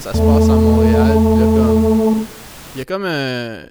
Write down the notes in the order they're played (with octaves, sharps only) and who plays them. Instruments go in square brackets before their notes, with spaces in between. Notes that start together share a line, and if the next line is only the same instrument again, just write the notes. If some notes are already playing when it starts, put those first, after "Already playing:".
[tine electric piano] E2 [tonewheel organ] A3